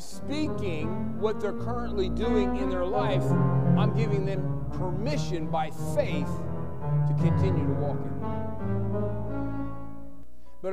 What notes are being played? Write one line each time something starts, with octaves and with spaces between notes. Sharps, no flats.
F#1 F2 C3 G3
G#3
A3
A#3
A#1 A#2
B3
C4
C#2 C3 G#3
F3
F3
D#3
B1 A#2 C#3
D3
D#3
E3
F1 E2 B2 D#3
F3
E3
D3
G#1 F#2 C#3 E3
A3
A1 A2 G3
G#3
C#4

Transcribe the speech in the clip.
speaking what they're currently doing in their life, I'm giving them permission by faith to continue to walk in it. But